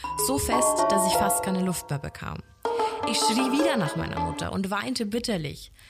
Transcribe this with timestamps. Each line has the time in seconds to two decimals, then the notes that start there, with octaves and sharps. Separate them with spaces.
0.04 B5
0.19 G#4
0.51 D4 F#4 D#5 A5 A#5 C#6
0.78 F4 C#5 E5 A5 C#6
1.12 B4 F5 A#5
2.65 A#4
2.79 A4
3.03 D4
3.22 A4
3.39 G3
3.59 C#5
3.86 E4
4.17 D4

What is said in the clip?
so fest, dass ich fast keine Luft mehr bekam. Ich schrie wieder nach meiner Mutter und weinte bitterlich.